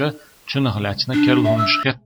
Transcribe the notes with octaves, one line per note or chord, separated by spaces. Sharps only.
D4
E5
E6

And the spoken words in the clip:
دلشه چون هلاتنا كرل هم شخت